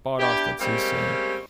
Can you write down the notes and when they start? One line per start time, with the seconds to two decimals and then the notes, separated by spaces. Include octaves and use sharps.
0.19 B3 D4 E4 G4
0.60 G3 G#3 A#3 C4 C#4 G4